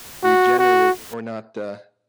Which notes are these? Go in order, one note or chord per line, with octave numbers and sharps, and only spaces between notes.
F#4
F#4